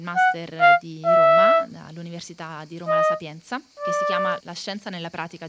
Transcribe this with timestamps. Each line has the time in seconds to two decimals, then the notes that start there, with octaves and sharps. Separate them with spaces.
0.16 F#5
0.61 F5
1.06 E5
2.88 D#5
3.80 D5